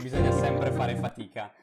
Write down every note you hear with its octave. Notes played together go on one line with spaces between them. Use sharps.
B1 F#2 D3 G3 A#3 F4 C5